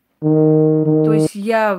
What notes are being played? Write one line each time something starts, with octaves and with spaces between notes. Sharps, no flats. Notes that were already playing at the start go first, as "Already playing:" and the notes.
D#3
D#3